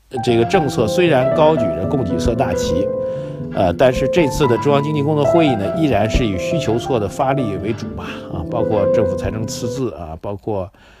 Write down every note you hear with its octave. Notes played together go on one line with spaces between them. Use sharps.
G5
F2 F5
F5
E3 G5
G3 C5
C3
E5
E2 D5
B3 E5
E2 D5
B2 B4
F2 C5
B4
A3 C5
B4
C4 C5
D3
E2
F3
A3 C5
D3 A5
A2 B5
A3
A2
F3 E5
F5
F2 G5
E5
G3 F5
B3 E5
D5
E3
C5
D2 E5
F5
F3
G5
C4
E5
D3
D5
G2
A3
C4
E3
C5
E2 B4
C5
G3
B4
E2
C3
B4